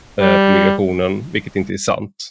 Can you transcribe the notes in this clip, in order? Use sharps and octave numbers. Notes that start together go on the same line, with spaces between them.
G3